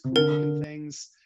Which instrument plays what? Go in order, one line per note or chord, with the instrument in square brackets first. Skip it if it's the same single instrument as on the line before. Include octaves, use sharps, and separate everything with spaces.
[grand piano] C3
[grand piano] D3 [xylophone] A#4